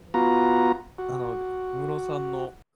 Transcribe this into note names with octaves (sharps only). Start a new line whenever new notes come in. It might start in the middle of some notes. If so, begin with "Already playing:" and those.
B3 F4 F#4 A#5
F#4